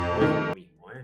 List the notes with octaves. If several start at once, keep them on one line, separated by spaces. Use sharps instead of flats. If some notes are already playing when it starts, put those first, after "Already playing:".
Already playing: F2 A5
D#3 A3